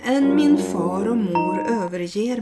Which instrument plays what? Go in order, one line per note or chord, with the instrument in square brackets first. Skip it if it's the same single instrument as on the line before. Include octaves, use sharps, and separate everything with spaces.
[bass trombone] F#2 [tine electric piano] G3 F4 A#4
[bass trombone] D#4 [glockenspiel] A#5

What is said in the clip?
än min far och mor överger